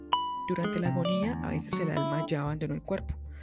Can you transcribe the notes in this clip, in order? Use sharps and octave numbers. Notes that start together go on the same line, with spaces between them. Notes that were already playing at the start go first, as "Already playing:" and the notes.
B5
G#3
C3
D5
E2
F#3
E4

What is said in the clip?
Durante la agonía a veces el alma ya abandonó el cuerpo,